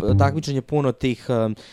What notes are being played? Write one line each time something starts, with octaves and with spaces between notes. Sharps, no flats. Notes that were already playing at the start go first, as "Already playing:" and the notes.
G2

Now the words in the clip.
takmičenje puno tih um,